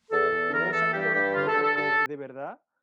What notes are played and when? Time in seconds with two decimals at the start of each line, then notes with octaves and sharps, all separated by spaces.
0.11 E2 A4
0.31 E2
0.52 E3 A#4
0.72 E3 A4
0.93 G2 G4
1.13 G2 G4
1.34 D3 F4
1.47 A4
1.55 D3
1.62 A4
1.76 G2 A4